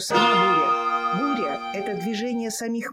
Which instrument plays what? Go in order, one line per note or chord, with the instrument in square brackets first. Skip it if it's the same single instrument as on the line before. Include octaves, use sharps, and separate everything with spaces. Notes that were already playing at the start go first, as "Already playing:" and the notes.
[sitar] A#3 F4 [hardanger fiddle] G5 [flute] D#6